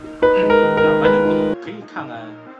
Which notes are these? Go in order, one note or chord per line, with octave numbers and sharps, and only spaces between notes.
D#4 B4
G#3
A#4
D#3
A#4
D#3
G#3 B4
D#4